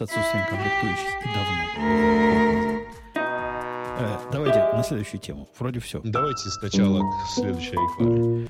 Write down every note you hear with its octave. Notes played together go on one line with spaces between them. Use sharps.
E4
G4
G#4
D2 A#4
B2 D#4
G#3 G4 E5
E6
G2
A#5
B3
B5
A#2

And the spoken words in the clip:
отсутствием комплектующих и давно, где-то год назад. Э, давайте на следующую тему. Вроде все. Давайте сначала к следующей рекламе.